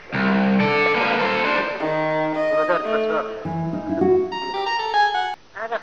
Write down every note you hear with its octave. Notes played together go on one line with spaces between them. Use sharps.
C2
A4 D5
A#3 B4
A4 C5
D4 C5
D#3
D#5
A3
E3
D#4
E4
F#4
A#5
G4
A#5
A4
G#5
F#5